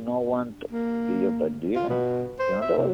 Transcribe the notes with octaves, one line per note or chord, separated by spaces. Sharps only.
A#3
F4
B2
C5
E5
C3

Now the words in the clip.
no aguanto. Y yo, perdí, pues yo no te voy a